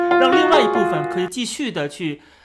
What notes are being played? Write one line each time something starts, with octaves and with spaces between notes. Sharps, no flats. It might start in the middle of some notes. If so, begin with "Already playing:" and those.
Already playing: F4
F4
F#4
G#4
F4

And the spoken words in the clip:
让另外一部分可以继续的去。